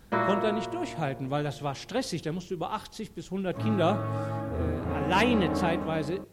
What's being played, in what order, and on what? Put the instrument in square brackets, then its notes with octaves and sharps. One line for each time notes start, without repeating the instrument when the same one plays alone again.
[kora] A#2 A#3 E4 F#4
[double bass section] A2 D#3 C#4
E2 A2 C3
E2 G2 D3 D#3 C4 C#4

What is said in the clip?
konnte er nicht durchhalten, weil das war stressig, der musste über 80 bis 100 Kinder äh, alleine zeitweise